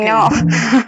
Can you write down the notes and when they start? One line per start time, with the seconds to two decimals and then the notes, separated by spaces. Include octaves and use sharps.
0.31 D4
0.35 A#3
0.40 E3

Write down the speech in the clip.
no.